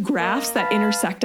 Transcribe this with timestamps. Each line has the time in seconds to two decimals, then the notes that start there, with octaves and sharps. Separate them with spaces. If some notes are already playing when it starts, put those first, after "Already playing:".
0.18 A#3 D#5
0.55 B4 F5 A5 B5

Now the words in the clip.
graphs that intersect